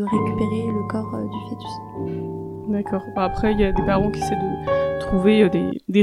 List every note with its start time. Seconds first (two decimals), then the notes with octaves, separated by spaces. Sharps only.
0.07 B5
0.12 A#1 G#2 D#3 F#3 A3 C6
1.04 C6
1.33 B5
1.65 A5
1.95 G2 E3 G3 A#3 C#4
2.86 G#5
3.16 G5
3.46 G#5
3.76 D#2 D3 G3 G#5
4.21 G5
4.67 C#5